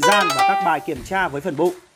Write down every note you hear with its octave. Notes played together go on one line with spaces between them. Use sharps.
B4
D#5
G#4
E5
G4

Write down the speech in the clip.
gian và các bài kiểm tra với phần bụng.